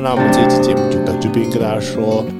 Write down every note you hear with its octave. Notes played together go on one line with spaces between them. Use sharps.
C3 A3 D4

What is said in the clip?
那我们这一期节目就到这边跟大家说